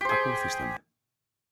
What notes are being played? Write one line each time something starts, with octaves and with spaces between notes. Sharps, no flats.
G4 G#4 C5